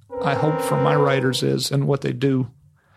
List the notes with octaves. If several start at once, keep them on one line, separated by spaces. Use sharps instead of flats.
C4 C#4 A#4 B4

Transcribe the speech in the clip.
I hope from my writers is and what they do